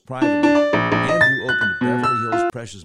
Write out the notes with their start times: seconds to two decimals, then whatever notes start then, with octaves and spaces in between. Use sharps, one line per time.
0.22 D4
0.43 D4
0.55 D5
0.73 A#1
0.92 A#1
1.08 D#5
1.21 A6
1.49 F#6
1.61 F#6
1.81 B2
2.04 E6
2.32 F4